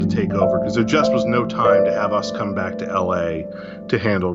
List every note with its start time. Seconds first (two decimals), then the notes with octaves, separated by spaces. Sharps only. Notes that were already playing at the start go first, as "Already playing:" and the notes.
Already playing: A1 G2 F3
0.30 D5
0.41 C5 E5
1.02 C5 E5
1.64 B4 D5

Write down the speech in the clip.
to take over because there just was no time to have us come back to LA to handle